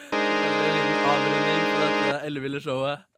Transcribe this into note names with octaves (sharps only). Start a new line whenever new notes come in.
G#3 D4 D#4 G#4 A#4 C5